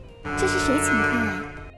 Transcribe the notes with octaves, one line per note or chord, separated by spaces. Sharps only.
F#2 D3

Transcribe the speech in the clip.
这是谁请客啊？